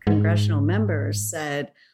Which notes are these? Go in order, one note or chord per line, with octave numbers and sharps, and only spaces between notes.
G#2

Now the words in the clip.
congressional members said